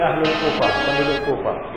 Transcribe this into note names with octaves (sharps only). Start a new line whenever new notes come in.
G#3 A3
C#4 G#4 G#5